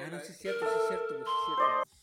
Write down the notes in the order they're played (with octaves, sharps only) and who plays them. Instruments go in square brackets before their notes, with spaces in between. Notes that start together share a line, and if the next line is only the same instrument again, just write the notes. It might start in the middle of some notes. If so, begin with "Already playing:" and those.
[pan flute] A#4
[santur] A4 E5
[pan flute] C6
[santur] C5 D5 D#5